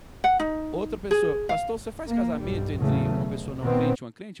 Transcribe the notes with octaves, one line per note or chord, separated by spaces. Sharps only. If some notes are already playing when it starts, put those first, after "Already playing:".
F#5
D#4
G#4
F5
A#3
B1 G2 G3
E2 A2 C#3 F#3 A3
B2
A#2 D#3 B3 C4